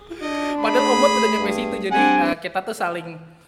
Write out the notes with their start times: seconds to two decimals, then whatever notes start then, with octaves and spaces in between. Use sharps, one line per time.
0.22 D4 D#5
0.59 A3 G#4 B5
1.39 G2
1.91 G3 C4 D4 F#5 G#5